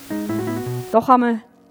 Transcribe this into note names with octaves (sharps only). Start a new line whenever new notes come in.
G#3 D#4
A2 E4
F#4
B3 E4
F#4
B2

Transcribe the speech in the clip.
Da kann man